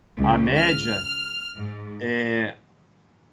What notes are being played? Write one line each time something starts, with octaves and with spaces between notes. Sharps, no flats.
C#2
F6
G#2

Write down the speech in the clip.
a média é,